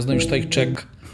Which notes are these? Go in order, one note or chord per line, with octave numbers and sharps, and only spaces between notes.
G#1 G#2 E3
C3 E3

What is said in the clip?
znaju šta ih čeka.